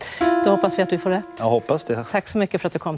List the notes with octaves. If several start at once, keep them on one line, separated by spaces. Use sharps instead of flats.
E4 F4